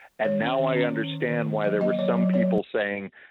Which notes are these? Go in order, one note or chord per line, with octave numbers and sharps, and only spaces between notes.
D#3 C#5
C#4
D#3
C#4
D#3
D#3
D#3
A#3
F#3 D#5
A#3 D#5
F#3 C#5
F#3
F#3 C#5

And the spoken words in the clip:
And now I understand why there were some people saying